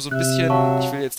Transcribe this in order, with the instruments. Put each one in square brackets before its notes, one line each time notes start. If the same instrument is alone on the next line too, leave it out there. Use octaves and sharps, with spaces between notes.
[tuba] C3 [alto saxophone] E5 [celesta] F#6
[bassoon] F#3 [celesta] F5 A5 C#6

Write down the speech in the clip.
so ein bisschen, ich will jetzt